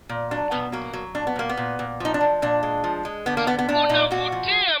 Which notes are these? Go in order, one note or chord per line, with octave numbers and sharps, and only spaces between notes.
A#2
F#3 D4
B2 B3
F#3 A#3
F#3
A#2 D4
B3
A#2 A#3
B3
A#2
A#2
F3 D#4
D4
F3
A#2 D4
G#3
F3
G#3
D3 B3
A#3
D3 B3
B3
A#2 D4
A#2 D#4
A#2 F#4
F3